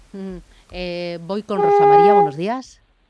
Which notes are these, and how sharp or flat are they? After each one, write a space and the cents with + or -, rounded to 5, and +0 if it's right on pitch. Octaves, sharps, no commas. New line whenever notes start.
G#4 -35